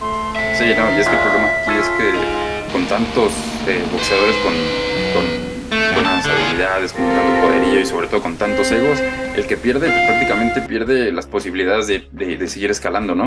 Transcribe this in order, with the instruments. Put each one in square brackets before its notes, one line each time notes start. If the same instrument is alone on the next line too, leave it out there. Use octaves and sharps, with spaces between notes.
[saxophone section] A3 [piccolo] C6
[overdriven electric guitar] E5 G5 [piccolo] B6
[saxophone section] D#3
[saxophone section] E2 F4 [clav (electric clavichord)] A#2 F#3 G#3
[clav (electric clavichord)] C#4 A4 G#5 [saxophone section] F4
[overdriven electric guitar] D#4 G#4
[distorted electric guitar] D2 A#3
[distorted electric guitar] D#4 C5 [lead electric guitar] B4 C6
[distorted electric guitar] F#2
[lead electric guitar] A3
F#2 A#3
A5
D3
F4 G#4
[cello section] C4 F4 G4 A4 A#4
[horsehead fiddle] C4 C5
F4 F5